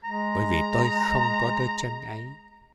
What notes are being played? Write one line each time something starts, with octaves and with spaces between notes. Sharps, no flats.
G#3 A#5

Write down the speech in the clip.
bởi vì tôi không có đôi chân ấy.